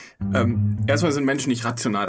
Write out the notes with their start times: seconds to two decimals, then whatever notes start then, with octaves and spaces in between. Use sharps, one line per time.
0.21 G2
0.50 G#2
0.78 A2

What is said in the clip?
Ähm, erstmal sind Menschen nicht rational.